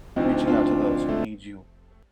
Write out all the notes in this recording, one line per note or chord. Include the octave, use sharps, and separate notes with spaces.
D2 D3 F3 C4 D#4
D4 F4
A3